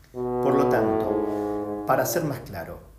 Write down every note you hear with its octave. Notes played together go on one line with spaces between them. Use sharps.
B2
A2
G#2
G#2
A#2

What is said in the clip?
Por lo tanto, para ser más claro,